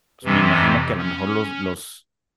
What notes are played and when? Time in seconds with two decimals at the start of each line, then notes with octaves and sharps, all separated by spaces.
0.24 F2 C3 E3
0.98 C#4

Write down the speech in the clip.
pues me imagino que a lo mejor los, los